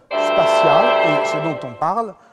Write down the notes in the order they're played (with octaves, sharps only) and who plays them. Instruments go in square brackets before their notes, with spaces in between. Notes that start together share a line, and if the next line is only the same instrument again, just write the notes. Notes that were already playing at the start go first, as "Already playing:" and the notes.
[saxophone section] D2 G2 C5 D5 E5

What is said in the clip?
spatiale. Et ce dont on parle,